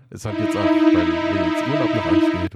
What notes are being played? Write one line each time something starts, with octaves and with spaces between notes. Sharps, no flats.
D#4 E4